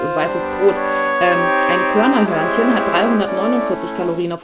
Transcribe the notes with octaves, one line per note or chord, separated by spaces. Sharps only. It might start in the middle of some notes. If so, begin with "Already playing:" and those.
Already playing: F4 C5
G3 B3 D4
C#5
C4 D#4 G4
G#3 C4 E4 G4 C#5
A3 C#4 E4 D5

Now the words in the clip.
und weißes Brot. Ähm, ein Körnerhörnchen hat 349 Kalorien auf